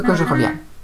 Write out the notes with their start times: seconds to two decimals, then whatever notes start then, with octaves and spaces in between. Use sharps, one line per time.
0.04 B3
0.11 G#3
0.18 F#4
0.26 B3
0.33 D#4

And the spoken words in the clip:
que je revienne.